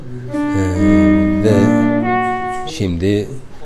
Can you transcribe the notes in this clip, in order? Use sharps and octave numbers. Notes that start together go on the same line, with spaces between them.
D4
G3 D#4
A#2 D4
F#4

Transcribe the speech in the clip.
Ee, ve şimdi